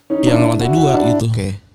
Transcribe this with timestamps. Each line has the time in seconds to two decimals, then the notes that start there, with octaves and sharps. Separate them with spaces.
0.10 C#4 D#4
0.27 D4 E4
0.60 E4 F#4
0.77 E4 F#4
0.93 D4 E4